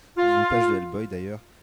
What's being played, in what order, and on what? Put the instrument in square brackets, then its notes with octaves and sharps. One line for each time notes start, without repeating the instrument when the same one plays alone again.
[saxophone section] F4